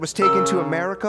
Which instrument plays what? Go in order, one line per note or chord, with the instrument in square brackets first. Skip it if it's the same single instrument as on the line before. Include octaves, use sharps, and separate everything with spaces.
[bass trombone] C#3 [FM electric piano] A#4 [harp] E6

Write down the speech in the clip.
was taken to America